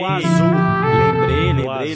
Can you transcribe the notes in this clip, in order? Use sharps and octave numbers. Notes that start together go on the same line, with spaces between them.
D3
F3 E4
A#2
F3 G4
A2
C3 A4
F2
C3 A4
E2
C3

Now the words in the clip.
O azul. Lembrei, lembrei,